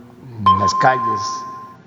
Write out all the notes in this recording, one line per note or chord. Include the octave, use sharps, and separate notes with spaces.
C6